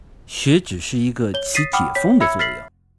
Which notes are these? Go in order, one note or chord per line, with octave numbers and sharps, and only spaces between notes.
C#5 G7
D#6 A6 B6 C7 D#7
F#5 G5 B5 D6 D#6 F6
C#5 B6
E5 B5 E6 G#6 C#7
F6 A6 B6 C7 F#7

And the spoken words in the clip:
血只是一个起解封的作用，